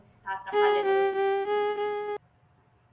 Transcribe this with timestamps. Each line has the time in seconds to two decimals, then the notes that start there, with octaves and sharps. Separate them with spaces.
0.54 G#4
0.85 G4
1.15 G4
1.47 G#4
1.78 G#4